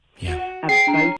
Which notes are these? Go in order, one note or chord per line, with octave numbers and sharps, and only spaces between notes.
F#4
G#4 G5 C7 D7
D4 A#5
C#4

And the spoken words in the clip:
yeah. about